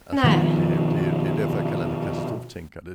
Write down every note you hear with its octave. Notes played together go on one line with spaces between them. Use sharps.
B2 D#3 F3 B3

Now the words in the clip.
Alltså, Nej. Det, det, det, är därför jag kallar det katastroftänkande.